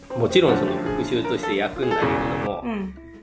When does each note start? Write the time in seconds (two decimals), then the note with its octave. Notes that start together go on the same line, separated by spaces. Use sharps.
0.10 C4
0.29 C4
0.48 F#2 D3 F3 A3 F#4
0.68 G4
0.86 G#4
1.24 A#4
1.43 A4
1.83 G#4
1.91 A4
1.99 E1 E2 C#3 G#4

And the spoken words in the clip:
もちろんその復讐として焼くんだけれども、うん。